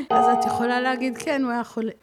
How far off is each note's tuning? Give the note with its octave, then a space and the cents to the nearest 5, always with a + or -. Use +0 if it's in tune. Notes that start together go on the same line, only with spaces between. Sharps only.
A#3 -15 G#4 +0 F#5 +35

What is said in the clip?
אז את יכולה להגיד, כן, הוא היה חולה.